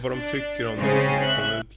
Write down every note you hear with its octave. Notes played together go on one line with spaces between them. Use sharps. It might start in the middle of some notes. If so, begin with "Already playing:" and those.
D4
C#3 G#3 C4 C#4
E5 F#6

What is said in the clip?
vad de tycker om de som kom ut